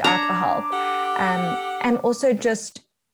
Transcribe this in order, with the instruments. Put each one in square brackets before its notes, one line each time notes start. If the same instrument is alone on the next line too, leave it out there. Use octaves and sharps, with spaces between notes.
[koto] D4 C#5 [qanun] A#5 [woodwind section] D6
[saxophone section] G4 A4 F#5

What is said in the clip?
out for help. Um, and also just,